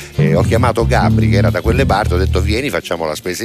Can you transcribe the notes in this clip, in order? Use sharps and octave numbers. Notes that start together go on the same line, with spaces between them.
D3 G3 G#3
F2 G#2 B2
C2
D2 A2 A3
C2 F2 B3
D#1